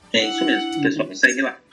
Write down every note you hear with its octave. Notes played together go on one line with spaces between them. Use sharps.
D4 E4 F#5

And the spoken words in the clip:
É isso mesmo, pessoal segue lá.